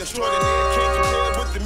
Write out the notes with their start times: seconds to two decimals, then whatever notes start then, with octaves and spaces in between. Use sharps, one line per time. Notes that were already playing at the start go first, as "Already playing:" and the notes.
0.21 G4 C#5 D#5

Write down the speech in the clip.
extraordinaire can't compare with the